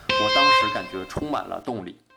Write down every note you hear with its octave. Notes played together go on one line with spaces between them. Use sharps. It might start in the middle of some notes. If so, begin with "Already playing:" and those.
C5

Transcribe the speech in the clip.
我当时感觉充满了动力，